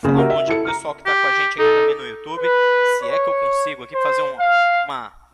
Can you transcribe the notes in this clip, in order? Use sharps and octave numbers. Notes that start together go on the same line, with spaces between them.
C#3 A#3
F#4 G4 A#4 E5
E5
E4 A4 C#7
A#5 F6
G4
D#4 A4
B4
C#5
C5
F5